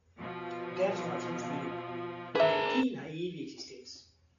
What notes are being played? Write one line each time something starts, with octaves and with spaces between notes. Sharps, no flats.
B2 F3
D4 G#4 A#4 B4 E5